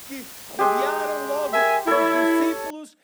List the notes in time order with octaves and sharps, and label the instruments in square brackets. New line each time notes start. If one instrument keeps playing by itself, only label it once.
[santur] G#3 G4
[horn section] A#4 E5 G#5
[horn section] E4 [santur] A4 C#5